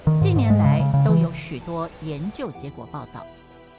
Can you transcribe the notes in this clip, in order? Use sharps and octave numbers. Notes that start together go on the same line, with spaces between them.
D#3
G#2
G#2
G#3
C#3
C#3
C#3
E3